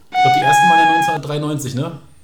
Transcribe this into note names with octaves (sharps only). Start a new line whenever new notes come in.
F#5
G#5